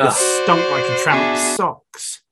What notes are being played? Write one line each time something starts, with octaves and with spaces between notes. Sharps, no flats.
F#4 C5 D5
B3 D4 F#4 G#4 E5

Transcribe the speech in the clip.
have ah. stunk like a tramp's socks.